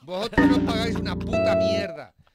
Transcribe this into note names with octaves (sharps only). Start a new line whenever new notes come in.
A#1 F2 G3 C#4 D4
F#2 A2 E5